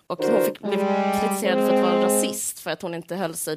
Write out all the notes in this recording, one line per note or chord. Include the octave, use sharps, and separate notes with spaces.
D3 E3 D4 F#4 A#4 C5
G3 G#3
G#3 C4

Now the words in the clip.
Och hon fick, blev kritiserad för att vara rasist för att hon inte höll sig